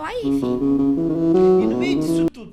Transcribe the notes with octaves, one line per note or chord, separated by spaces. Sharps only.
C#3
B2
C#3
C#3
E3
D#3
E3
F#3
A2
B2
C#3
D#3
E3